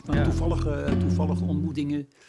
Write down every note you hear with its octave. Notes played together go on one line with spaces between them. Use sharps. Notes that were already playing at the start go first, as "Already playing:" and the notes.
E1 E3
F#2 F3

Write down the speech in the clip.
Van Ja. toevallige, toevallige ontmoetingen.